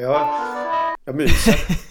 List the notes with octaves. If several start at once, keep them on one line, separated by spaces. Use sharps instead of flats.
D4 F4 A4
B3 A#4
D5
E4
D#5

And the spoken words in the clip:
Jag, jag myser.